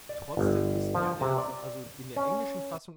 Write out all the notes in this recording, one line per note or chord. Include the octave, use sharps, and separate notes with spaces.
D5
G1
F3
C3
D5
C#4